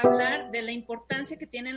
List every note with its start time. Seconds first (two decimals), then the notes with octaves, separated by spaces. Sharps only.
0.04 B3 G4 E5